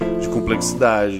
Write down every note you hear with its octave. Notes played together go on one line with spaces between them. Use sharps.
F3 A3 E4
F2 A#2 D4 B5